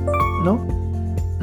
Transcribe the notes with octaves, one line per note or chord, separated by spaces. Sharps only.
D5
D6
C#6